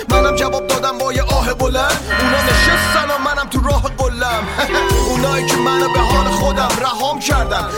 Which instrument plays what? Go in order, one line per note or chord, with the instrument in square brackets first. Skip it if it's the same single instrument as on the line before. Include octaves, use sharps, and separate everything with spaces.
[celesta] F#4 D5 D6 D7
[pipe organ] E2 G#3 D5 D#5 F6 A#6
[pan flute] F4 [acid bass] G4 [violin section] B5
[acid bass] D#3 [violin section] A#5 B5
[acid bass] G3